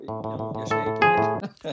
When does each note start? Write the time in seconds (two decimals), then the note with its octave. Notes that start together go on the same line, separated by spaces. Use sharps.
0.08 A2
0.24 A2
0.39 A2
0.55 A2
0.70 A2 A4
0.86 A2
1.01 F3 G#4
1.17 A2